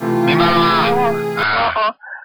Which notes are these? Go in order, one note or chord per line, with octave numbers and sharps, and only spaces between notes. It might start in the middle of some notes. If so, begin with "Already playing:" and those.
Already playing: C3 E3 A3 F4
G#4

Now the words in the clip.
明白了吗？哦啊哦哦，